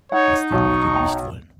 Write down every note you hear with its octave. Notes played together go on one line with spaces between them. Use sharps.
D#4 C#5 F#5
B1 C#6
D#5 G5 A#5